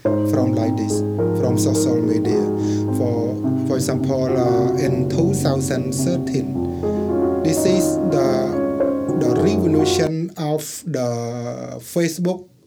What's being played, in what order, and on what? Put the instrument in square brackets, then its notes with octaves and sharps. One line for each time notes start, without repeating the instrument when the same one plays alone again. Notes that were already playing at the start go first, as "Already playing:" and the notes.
[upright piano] G#2 C5
C4
C4
G#2 G#4
F3 A#4
G#2
G#2 A#4
G#2 G#4
F#4
G#2 G#4
G#2
C4
G#2
C3
F#1
C3
C3 F#4
F4
F#4
C3
F#1
F#1
C3
F#1
C3
C3
F2
G#3 G#4
F#4
C#4 F4
F#4
C#4
D#4
D#3 F4
C#4
F4
G#3
C#4 C#5
C#4 C5
D#3 F#4
F#4
F#2 G#4
G#3
F4
F#4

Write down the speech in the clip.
from like this from social media. For for example, uh, in 2013, this is the the revolution of the Facebook.